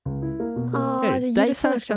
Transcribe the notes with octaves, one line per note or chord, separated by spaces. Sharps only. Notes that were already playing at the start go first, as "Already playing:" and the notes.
C#2
E4
A#3
B2
A#3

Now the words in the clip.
あ第三者。